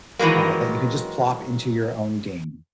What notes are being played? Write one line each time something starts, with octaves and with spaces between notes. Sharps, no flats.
D#3 E3 F#3 G#3 A#3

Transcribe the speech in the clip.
uh, that you can just plop into your own game.